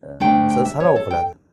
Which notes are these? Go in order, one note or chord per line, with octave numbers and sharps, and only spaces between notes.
D2 D3 A3 D4 G5
G5
E5
C#5
A4
G5